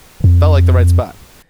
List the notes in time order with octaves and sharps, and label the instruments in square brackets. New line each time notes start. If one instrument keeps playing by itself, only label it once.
[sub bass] F2